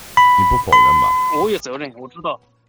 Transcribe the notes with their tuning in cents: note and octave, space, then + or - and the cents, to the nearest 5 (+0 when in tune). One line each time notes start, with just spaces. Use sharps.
B5 +5
B5 +45